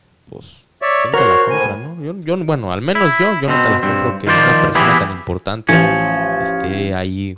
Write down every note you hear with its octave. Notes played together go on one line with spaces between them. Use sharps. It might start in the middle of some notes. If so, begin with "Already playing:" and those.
C#5 D5 E5
F#4 A#4 C5 C#5
A2 G#5
E4
B2 C4
G2 C4
D#3 F3 C5 D5
E3 B3 E4 G4 G#4
A1 F3 C#4